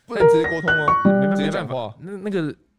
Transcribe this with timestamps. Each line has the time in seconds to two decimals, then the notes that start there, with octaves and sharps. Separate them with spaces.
0.20 A#4
0.44 A#6
0.68 F#6
0.88 C#6
1.05 G3